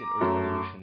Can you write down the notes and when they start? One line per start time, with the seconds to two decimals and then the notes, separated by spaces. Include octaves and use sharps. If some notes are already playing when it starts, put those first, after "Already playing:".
Already playing: A#5 D6
0.20 F#2 F#3 A3